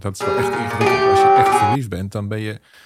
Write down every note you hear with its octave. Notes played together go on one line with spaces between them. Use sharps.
G3 G#4
A#2
A#2
A#2
G#4
A3 G4
A2
F#3
A2
G4
F#3 G#4